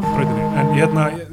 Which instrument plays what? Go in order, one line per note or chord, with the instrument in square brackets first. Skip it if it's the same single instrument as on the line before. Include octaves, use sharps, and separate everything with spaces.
[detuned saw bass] D#3 [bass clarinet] G#3 [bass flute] A#4 [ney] A5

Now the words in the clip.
brautinni En hérna,